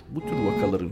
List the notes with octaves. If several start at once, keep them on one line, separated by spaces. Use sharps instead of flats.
D2 C3 G3 A#3 G#4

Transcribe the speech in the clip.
Bu tür vakaların